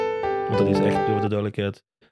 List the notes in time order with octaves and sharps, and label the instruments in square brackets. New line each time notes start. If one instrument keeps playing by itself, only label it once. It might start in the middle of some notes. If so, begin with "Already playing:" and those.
Already playing: [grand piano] A4 B4
G4
[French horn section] G2 D3 G3 [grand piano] B4
[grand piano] A4
G4